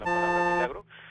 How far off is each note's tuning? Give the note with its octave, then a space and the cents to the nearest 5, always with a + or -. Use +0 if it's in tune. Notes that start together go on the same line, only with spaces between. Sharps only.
F3 +0 A5 +20